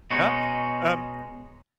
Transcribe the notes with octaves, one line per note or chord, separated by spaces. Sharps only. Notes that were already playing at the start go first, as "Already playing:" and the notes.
B2 G#3 C#4 D#4 F#4